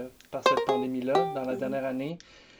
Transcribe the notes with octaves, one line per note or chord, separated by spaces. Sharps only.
C5
A#4
G#4
G4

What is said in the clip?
par cette pandémie-là dans la mm-hmm. dernière année.